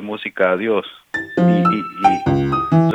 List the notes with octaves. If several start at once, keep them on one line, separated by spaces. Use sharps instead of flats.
A6
F3
E6
G5
C#2
D#6
E3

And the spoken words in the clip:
música a Dios. Y, y, y o